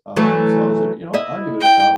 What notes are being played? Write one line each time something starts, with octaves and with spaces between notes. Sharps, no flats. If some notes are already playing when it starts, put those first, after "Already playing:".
E3 F#3 A3
E4 D#5 E5
G5